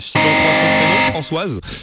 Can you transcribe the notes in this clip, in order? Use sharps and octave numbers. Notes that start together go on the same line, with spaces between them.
C4 D#4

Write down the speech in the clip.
si j'en crois son prénom, Françoise,